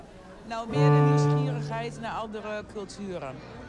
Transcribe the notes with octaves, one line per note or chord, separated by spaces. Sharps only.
D3